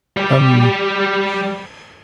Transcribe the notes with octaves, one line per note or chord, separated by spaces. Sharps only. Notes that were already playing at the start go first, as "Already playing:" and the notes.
G3 G4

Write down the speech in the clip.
Ähm,